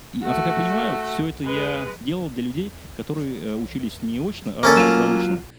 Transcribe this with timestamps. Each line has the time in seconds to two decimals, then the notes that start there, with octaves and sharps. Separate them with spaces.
0.23 A3 F#4
1.45 G#3 B4
4.63 A#3 C#4 A4
4.77 F#3 F4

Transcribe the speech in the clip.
И, насколько я понимаю, все это я делал для людей, которые э, учились не очно, а заочно.